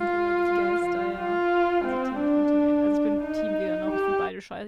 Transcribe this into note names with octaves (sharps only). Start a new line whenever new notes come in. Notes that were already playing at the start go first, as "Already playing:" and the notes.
Already playing: F4
F4
C4
D4
D#4
G4